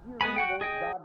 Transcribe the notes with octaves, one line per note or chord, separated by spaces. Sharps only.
G#3 B3 B4 G#5 B5
F#4 F#5 G5
G#4 D#5 G5